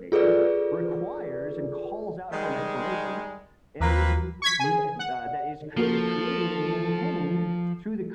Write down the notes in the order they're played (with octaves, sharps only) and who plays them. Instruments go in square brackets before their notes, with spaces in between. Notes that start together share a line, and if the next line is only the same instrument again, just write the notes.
[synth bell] F4 G#4 A4 B4 D5
[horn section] D#3 G3 G#3
[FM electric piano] D#2 A#5 [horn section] A#3 C4 B4
[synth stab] C#6 G#6 B6
G#4 G#5
F#5
[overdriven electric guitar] F3 [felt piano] A#3 F#4 A#4 [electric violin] A4